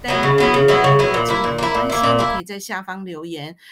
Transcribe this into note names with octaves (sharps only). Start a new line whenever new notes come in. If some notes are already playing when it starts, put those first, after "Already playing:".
F#3 B3 E4
C#3
F#3 B3 E4
C#3
F#3 B3 E4
C#3
F#3 B3 E4
A#2
A#3 E4
A#2
A#3 E4
A#2
A#3 E4
A#2
A#3 E4